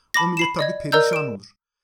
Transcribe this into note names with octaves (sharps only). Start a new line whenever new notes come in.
A5 B5 D6 A#6
B5 C7 E7
D5 D#5 G#6
A#4 D5 D#5 A#5 E6 G6
D7 E7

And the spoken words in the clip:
o millet tabi perişan olur.